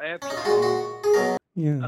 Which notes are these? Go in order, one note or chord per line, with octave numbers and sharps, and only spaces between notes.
C#4
D#4
F4
A#2 G#3 F#4
F#4
G#4
B2 F#3 A#4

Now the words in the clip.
airplay. yeah.